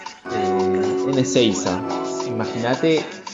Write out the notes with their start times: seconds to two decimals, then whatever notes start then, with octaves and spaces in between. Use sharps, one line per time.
0.25 F#2 F#4
1.80 B2 E3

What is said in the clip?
eh, en Ezeiza. Imagínate